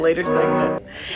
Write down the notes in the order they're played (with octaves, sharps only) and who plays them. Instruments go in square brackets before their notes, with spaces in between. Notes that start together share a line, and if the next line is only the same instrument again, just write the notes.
[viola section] D#3 F#3 B3 C#5